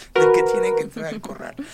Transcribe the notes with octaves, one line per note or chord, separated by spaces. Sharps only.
F#4 A#4 B4